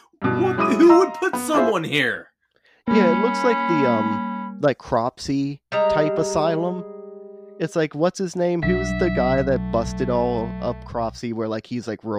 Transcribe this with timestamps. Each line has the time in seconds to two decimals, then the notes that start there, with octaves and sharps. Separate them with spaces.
0.22 G2 B2
0.57 F#3 G#3 E4 D6 D#6 D#7
0.89 D#5 F5 A#5 C6 E6
1.33 B3
1.53 E4 F4 G#4 C5 E5
2.88 G3 A#3 C#4 B5
5.72 G3 G#3 A#5
8.63 B1 F#3 D4 E5
9.51 A3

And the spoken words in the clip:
What? Who would put someone here? Yeah, it looks like the um like Cropsey type asylum. It's like what's his name? Who's the guy that busted all up Cropsey where like he's like